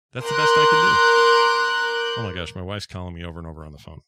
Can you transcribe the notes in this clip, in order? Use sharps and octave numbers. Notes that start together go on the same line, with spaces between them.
A#4 C6 D6 F#6 G6